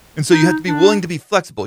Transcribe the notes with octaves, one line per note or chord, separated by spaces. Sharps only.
D#4
D4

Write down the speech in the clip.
And so you have to be willing to be flexible.